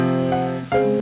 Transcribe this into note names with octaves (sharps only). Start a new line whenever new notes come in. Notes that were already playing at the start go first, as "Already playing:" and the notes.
Already playing: C3 F3 C4
F#5
C#3 G#3 C4 F5